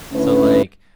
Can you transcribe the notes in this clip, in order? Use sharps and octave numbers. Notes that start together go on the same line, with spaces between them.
D3 A3 C#4 E4 B4